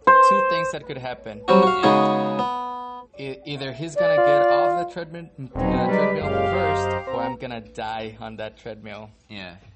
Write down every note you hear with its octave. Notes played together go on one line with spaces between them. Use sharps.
C5
F#3 G3 C4 F#4
F#4 F5
C#3 G#3 B3 D#4 F#4 G#4
B3
D5
F4
D#1 B2 F#3 C4 D#4
G3 G#3 D#4 B4 D5
F#1 A#2 C#3 G#3 G4 F5
C5 D#5 A#5
C4 A#5